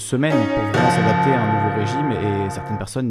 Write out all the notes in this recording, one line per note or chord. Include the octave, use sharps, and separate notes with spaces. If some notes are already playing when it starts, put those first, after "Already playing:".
C#4 D#4
F#1 F3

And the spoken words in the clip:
semaines pour vraiment s'adapter à un nouveau régime et certaines personnes,